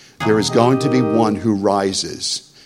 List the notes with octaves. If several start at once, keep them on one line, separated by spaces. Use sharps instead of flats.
B2 E3 F#3 B3 D4 G#4
G4 D#5
D#3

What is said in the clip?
there is going to be one who rises